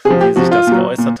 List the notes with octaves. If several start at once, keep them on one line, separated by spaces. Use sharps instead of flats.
C3 G#4
F3
G4
C3 F3 F#4
F4
A#2 F#3
A#2